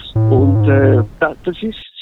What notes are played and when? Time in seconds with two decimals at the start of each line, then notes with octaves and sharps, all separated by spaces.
0.16 A2
0.39 G2
0.55 A2
0.60 G#2
0.83 G#2